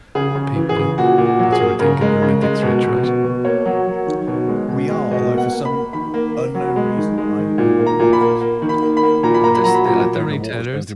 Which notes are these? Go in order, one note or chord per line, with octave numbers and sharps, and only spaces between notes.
C#3 G#4
C#3
E3
G#4
C#3
A#2 F#4
A#2
F#4
F#3
G#4
A#3
C#3 A#4
G#3
C#3
G#3
B2
B2
B2
B2
A#3 C#5
F#3
F#3
D#3
B2
G#3
B2
G#3
B2 D#5
A#3
F#5
A#3
B5
A#3
D#3 B5
A#3
A#3
F#3
G#3
D#3
G#3
D#3
A#2
A#3
A#5
A#2
B5
A#3
A#3
D#3
B5
A#3
B5
A#3
A#2 A#5
B5
A#3 A#5
B5
F#3 A#5
B5
A#2 A#5